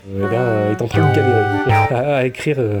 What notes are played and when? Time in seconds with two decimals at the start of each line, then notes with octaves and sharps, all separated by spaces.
0.22 F#3 F#4
0.94 G#2 G4 F#5
1.50 D4
1.69 G#2 D3 A4 G5 A#5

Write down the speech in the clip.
eh bien est en train de galérer à, écrire,